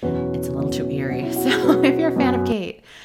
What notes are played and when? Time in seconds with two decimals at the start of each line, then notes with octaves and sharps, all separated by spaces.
0.02 E2 B2 F#3 C#4 B4
0.56 E2 B2 F#3 C#4
1.09 B2 F#3 C#4 F#4
1.23 E4
1.36 F#4
1.50 G#4
1.63 B2 F#3 C#4 B4
2.16 F#2 F#3 B3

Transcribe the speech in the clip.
it's a little too eerie. So if you're a fan of Kate